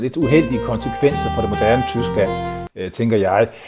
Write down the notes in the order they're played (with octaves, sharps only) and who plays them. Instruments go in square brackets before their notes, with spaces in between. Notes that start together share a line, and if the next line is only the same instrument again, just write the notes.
[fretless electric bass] A#1 A#2 A#3 [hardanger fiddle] C5
[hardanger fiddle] A#4
G4
[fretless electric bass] D#2 D#3 G3 C4 [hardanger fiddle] G4
[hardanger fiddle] G4
[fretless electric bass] F1 F2 F3 C4 [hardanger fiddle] A#4
[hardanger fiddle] F4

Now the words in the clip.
lidt uheldige konsekvenser for det moderne Tyskland øh, tænker jeg.